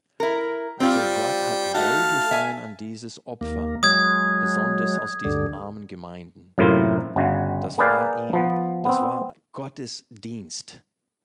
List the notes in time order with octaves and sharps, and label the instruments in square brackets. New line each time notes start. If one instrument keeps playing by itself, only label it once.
[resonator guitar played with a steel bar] E4 A#4
[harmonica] G3 G5 [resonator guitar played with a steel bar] C4 F4
[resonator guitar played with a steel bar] A3 D#4 F#4 [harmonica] F5 A5
[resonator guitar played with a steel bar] E5 G#5
[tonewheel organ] D#2 A#3
[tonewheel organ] F#3 G#3 [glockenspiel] D#6 G#6
[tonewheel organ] D2 G2 D3
[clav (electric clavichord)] F#2 A2 C3 A#3 E4 F4
G1 C#3 F#4
A#3 G#4 B4 D5 F5 G5
F3 B3
B3 C4